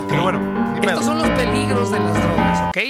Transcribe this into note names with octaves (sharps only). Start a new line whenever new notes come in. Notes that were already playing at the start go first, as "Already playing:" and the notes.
Already playing: G2
G1
G3
A#2
A#2
A#2
A#1
G#2
G3
G#2
A#1
F2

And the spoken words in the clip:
Pero bueno. Estos son los peligros de las drogas, ¿ok?